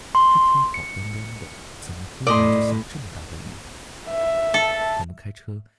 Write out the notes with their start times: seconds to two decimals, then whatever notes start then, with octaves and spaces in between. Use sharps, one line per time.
0.15 C6
0.74 C#7
2.27 A2 D5 D#5 C6
4.10 E5
4.54 A4